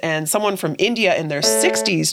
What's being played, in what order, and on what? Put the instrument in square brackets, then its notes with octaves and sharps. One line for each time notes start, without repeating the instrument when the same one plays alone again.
[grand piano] A3 [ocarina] C#5